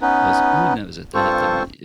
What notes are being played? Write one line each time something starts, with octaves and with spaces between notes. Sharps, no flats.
B3 C#4 D#4 B4
G2 C4 F4 A4 C5 C#6